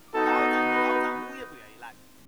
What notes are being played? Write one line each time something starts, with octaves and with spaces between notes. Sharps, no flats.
B3 D#4 F#4 A4
B4